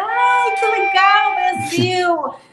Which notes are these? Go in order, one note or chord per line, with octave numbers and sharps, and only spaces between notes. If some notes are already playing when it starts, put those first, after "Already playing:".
G5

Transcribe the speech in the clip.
Ai, que legal, Brasil!